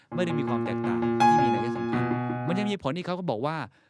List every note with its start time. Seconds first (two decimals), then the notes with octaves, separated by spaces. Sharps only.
0.12 A#2
0.29 A#2
0.47 A#2
0.65 A#2
0.84 A#2
1.02 A#2
1.20 A#2 G#5
1.38 A#2
1.57 A#2
1.75 A#2
1.93 B2
2.11 B2
2.30 B2
2.48 B2